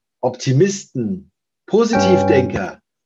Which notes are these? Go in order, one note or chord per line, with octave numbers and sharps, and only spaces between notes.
G2 C#4 G5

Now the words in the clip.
Optimisten, Positivdenker